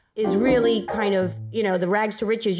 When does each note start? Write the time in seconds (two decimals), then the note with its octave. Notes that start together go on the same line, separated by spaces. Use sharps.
0.25 B3 D4 F4 G4
0.45 D#3 F#3 B3 C4 D4 D#4
0.60 C#4 F4
0.88 A4 A#4 C#5 D#5 G5 G#5
1.22 A2